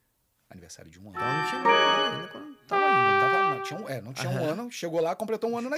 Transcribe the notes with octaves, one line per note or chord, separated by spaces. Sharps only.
F#4 A5 D6 E6 G6
G#4 A#4 C#5 D#5 G#5 D6 F#6 D7
G4